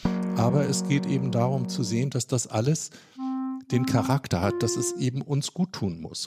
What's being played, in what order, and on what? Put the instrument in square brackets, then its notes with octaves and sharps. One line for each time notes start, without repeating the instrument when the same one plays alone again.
[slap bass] F#3 A#3
[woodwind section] C4
C4
F4